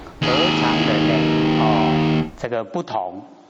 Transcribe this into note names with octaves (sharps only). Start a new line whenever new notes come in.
D#2 G#4